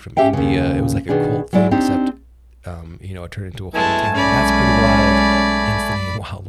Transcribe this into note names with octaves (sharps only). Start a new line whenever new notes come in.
C#4 G4 E5 F5 G5
D#2 C#3
B2 D#3 D4 G#4
F#3 G#3 E4 D5
C4 D4 D#4 G4
F#2 G#3 A3 B3 E4 G#5 A5
B1 G#3 C#4 D5 B5